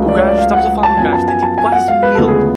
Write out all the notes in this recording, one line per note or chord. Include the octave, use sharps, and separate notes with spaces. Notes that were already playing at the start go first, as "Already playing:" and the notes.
Already playing: C#2 C#3 F#3 A3
D5
C#5
D5
F5
F#5
A5
F#2 F3 B3 G#5
A5
G#5
A5
G#5
F#5
F5
B4
D2 C#3 F3 G#3 B3 A4
G#4